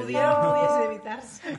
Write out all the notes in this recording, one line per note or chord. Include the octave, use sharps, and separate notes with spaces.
D4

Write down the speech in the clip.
pudiera o ¿no? pudiese evitarse.